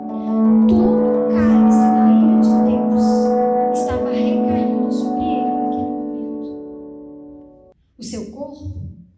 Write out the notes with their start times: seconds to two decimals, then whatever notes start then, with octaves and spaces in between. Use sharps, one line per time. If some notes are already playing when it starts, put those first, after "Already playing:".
Already playing: A2 F#3 D4
0.09 A3
0.27 A3
0.45 E3
0.62 E3
0.79 D4
0.98 D3
1.14 A3
1.33 A3
1.49 F#3
1.67 F#3
1.84 A2
2.02 A2
2.20 B2
2.38 F#3
2.55 E3
2.73 A3
2.91 B3
3.08 D4
3.25 F#4
3.43 F#3
3.60 D4
3.78 B2
3.96 A3
4.13 D3
4.31 F#3
4.48 F#3
4.67 D3
4.84 D3
5.01 F#4
5.19 D3
5.36 F#4
5.54 D3